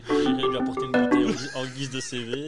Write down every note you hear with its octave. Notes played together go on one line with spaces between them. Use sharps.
D4 F#4 A4
C4
G4
C4
G4
B3 B4 D5
D4 F#4